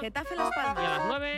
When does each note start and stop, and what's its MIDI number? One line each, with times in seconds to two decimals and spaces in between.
0.25 0.34 73
0.38 0.49 58
0.38 0.49 64
0.38 0.49 66
0.38 0.49 87
0.51 0.60 77
0.51 0.60 78
0.63 0.71 61
0.63 0.71 73
0.63 0.71 80
0.63 0.71 85
0.76 0.98 66
0.76 0.98 67
0.76 0.98 72
0.98 1.11 63
0.98 1.11 73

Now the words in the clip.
Getafe Las Palmas. Y a las 9.